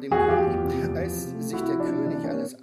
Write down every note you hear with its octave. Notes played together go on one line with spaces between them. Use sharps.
E2 F#4 G#4
F3 F4 G4
E2
C3
E2
F3
C3
A3
C3 E4 F#4
F3
D4 E4
C3
E3 D4
A#3 C#4